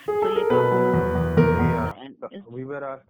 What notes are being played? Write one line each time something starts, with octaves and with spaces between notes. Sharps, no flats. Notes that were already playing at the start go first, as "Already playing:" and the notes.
G#4
A4
A#4
B2 B4
F#3
E2
E2
E2 A#4
E2